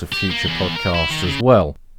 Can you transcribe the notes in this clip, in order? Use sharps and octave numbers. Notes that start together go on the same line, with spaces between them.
G4
A#3
E2
A#4
E4
D#3
C#3